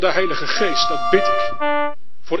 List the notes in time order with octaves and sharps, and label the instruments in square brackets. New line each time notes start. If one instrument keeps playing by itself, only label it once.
[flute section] D6
[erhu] F5 [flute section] D6
[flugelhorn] D5
D4